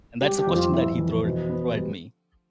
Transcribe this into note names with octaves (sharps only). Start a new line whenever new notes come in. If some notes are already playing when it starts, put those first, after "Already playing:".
G3 G4
G4
F2
F4
F2 E4
E3
B2
B3
G3